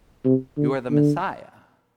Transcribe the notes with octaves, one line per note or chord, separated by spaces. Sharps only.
C3
D3
D3